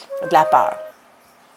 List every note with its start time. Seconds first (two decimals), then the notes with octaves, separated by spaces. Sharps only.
0.10 C#5
0.22 C5
0.33 D#5